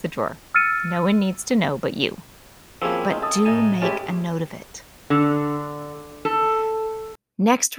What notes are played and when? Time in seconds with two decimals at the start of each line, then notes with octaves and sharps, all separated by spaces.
0.54 E6 F6 A6 C#7 D#7
2.82 F3 A#3 C4 C#4 E4 F#4 G#4 A#4
3.11 D#4 F4
3.22 A4 D#5 D#6
3.45 A2 D#4 G#5
3.82 G#3 A3 C#4 E4 G4 D#5
5.10 D3
6.25 A4